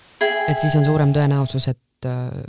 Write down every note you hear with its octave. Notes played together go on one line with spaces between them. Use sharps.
G#4 E5 G5 G#5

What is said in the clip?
et siis on suurem tõenäosus, et, äh,